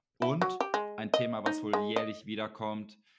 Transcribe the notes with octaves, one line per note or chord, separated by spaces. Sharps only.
E4
F#3
G4
G#3
D#5
D#4
G#3
D#5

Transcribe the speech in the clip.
Und ein Thema, was wohl jährlich wiederkommt,